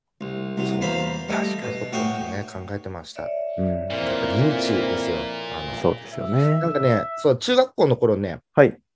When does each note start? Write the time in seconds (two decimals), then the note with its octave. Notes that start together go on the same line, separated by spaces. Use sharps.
0.21 C2
0.57 C2 F#3
0.81 E2 A#3 C5 B5
1.29 G3 A3 D#5
1.62 B2
1.93 A2 F#4 G5 C#6 D#6
3.16 C#5 D5 E5
3.91 F2 A#2 E3 A#3 C4
6.13 E5